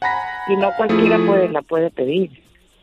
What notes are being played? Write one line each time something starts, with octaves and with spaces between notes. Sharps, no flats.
F#5 G#5 A#5 B5 A#6 B6
F5
F3 A3 E4 G#4